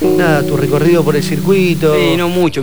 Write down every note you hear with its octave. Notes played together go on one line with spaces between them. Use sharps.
D#3 F#3